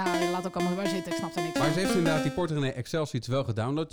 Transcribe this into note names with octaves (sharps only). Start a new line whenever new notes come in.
F4
E4
F4
F4
E4
E4
F4
C#4
E4
C4
A#3
C#4
C4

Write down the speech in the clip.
Nou, laat ook allemaal maar zitten. Ik snap er niks Maar van. ze heeft inderdaad die Porter en Excel sheets wel gedownload.